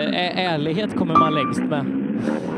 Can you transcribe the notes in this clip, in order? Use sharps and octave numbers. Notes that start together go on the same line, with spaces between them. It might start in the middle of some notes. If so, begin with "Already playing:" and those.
D6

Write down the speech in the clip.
Ä- Ärlighet kommer man längst med.